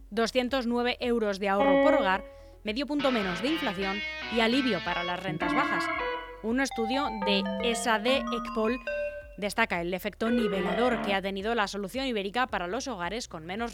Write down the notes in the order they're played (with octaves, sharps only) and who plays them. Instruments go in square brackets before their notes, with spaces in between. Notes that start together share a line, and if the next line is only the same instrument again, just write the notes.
[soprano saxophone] C#4
[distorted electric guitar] F#3 A3
F3
D#4
B3 F#4
A3
C#5
[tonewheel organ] D#3
[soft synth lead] D4 [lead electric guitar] E4 [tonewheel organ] F5 C6 C#6
[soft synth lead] G#6
[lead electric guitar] B4
[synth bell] G5
A5
G3
E5
A#4
F5
A#3
D#6
C6
D#7
D5
[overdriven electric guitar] B4
G#4
G3
D#5 E5
D2